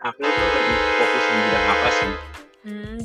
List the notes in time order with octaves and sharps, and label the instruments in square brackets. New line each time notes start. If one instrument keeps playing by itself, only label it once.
[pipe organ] D#4 G#4 A4 B4 C5 F5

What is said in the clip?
April tuh lagi fokus di bidang apa sih? Hmm,